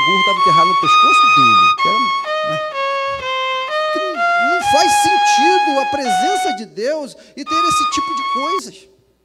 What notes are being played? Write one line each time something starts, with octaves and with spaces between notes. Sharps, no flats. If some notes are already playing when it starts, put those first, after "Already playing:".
Already playing: C6
C#6
D#6
C#6
D#5
C#5
C5
D#5
F5
G#5
F#5
D#6
C#6